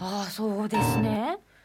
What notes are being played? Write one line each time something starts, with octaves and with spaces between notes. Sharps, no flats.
F1 D#2 A#2 D3 C#4 A5 A#5